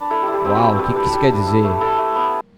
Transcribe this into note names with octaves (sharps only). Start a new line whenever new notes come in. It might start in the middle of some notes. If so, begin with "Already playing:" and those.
Already playing: D4 B4 D5
E4 A4
G4
E4
G4
C4 G4
F#4
E4
G4
G3 B4
D4 B4
D4
D4
E4
A3
E4 A4
A3
B3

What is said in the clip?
Uau, o que, que isso quer dizer?